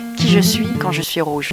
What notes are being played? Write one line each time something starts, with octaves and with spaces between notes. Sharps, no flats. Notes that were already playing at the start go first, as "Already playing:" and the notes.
Already playing: A#3
E3
F3
G3
A3
A#3
A#3
D3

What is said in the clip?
qui je suis quand je suis rouge.